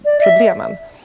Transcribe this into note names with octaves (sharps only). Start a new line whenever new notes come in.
D5
E5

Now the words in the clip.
problemen.